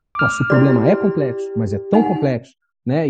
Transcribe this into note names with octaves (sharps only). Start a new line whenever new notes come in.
D6 F6
E4 F#4 G4 D5
D#4 F#5 G#5